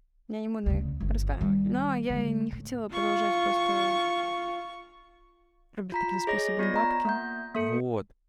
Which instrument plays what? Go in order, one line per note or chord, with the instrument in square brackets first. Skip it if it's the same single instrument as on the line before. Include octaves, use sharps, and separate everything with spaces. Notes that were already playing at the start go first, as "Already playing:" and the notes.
[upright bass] D2 C#3
G1
D#3 G3
D3 G#3
A2
[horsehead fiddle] F4 [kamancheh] C#6
[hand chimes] F4 A#5 B6
G#4 C#5 D#5 A#6
B3 F4 D5 A#6
A#5
A#3 F#5 G6
A#3 A4 C#7